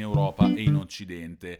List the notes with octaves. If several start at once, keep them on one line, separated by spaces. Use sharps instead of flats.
D3
F#3 B3 D4
D3